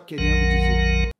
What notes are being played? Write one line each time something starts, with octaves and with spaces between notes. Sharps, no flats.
A#1 F2 D#3 F#3 A#4 F#5